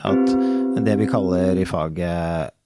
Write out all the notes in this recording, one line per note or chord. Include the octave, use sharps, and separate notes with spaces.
B3 C4 F4 G4 B4 C5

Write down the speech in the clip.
At det vi kaller i faget